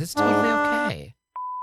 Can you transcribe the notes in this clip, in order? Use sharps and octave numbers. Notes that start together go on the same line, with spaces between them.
G#2 D4